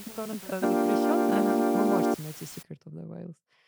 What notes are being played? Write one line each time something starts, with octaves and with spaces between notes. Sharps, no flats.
A#3 D4 F4 G4